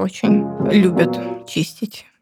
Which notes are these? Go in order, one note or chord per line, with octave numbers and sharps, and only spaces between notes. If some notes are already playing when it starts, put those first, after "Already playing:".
F#2 C#3 F3 G#3
F#2 C#3 F3 G#3
A#2 F#3 B3